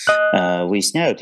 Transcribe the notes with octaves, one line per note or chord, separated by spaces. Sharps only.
D#5 F#6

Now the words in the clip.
э, выясняют.